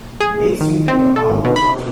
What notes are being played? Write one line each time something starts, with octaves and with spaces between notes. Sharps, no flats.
G#4
D#3
C4
A4
G#1
B2
B5